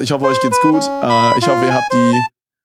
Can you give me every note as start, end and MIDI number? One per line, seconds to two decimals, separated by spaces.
0.24 0.48 72
0.52 0.70 71
0.73 1.04 61
1.09 1.37 83
1.42 1.70 65
1.70 1.87 80
1.90 2.11 72
2.13 2.26 81